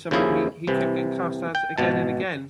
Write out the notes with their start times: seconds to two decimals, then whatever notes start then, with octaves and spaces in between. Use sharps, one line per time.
0.11 D#2 C#3 F3 E4 G#4
0.67 C2 C3 E3
1.55 G5
1.78 G#1 B2 A5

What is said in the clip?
something he, he kept getting cast as again and again.